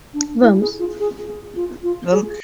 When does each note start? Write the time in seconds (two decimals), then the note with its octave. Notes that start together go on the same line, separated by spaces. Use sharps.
0.14 D4
0.42 E4
0.61 G#4
0.79 F4
0.99 G#4
1.56 F4
1.83 F4
2.12 G#4